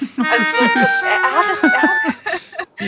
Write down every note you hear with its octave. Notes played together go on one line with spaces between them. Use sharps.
D#4
A#4
G5
F#4
G#4
F#5
A5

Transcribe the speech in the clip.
Also so, so, er, er, hat es, er, hat.